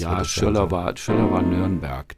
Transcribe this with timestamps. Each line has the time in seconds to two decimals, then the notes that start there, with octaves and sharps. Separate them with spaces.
0.12 E6
1.08 F3 F#3 A3 B3 D#4 F4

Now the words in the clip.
Ja, das Schöller war, Schöller war Nürnberg.